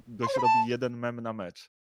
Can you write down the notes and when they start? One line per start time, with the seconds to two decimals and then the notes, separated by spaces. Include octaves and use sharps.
0.22 C6
0.27 C#5
0.32 C5
0.38 B5
0.43 A5